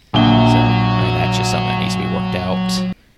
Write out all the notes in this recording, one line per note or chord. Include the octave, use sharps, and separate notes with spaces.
A#1 F#3 F#4 G7